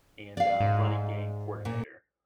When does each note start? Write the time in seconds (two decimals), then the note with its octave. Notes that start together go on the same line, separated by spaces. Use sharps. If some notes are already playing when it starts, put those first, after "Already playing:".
0.37 D5 F5
0.60 G#2
1.65 A#2